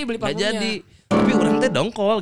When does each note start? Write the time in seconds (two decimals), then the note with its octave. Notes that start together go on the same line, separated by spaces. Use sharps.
1.11 D1 G#3 A3 D5
1.32 D3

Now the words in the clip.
beli Gak parfumnya jadi. Tapi orang teh dongkol